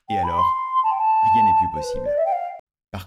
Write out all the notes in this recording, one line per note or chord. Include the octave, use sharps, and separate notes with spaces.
G5
B5
C6
A5
G5
A5
C5
B4
C5
D5
E5
G5
F5